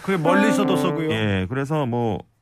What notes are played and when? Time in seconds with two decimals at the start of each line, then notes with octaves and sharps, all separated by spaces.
0.25 C4 D4
0.63 D3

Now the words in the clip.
그게 멀리서도 쏘고요. 예, 그래서 뭐